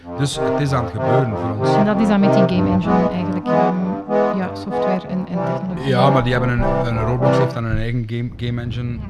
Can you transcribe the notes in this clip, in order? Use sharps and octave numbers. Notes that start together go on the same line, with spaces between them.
F2
C3 D#3
F2
C3 D#3
F2
C3 D#3
F2
C3 D#3
G2
E3 G#3 B3
G2
E3 G#3 B3
G2
E3 G#3 B3
G2
E3 G#3 B3
D2
C3 E3 G3
D2
C3 E3 G3
D2
C3 E3 G3
D2
C3 E3 G3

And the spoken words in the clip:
Dus het is aan het gebeuren voor ons. En dat is dan met die game engine eigenlijk, ehm, ja, software en, en technologie. Ja, maar die hebben een, een Roblox heeft dan een eigen game, game engine.